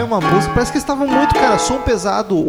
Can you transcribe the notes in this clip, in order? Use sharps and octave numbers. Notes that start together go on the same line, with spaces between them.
D#3 C#4 D4 G#4 G5
A#3 D#4 A5
G4 A4 B4 E5 F5 G#5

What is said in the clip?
é. uma música. Parece que eles estavam muito, cara, som pesado.